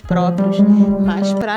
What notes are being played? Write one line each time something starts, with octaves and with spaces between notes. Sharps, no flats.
F3
G3
G#3
G3
G3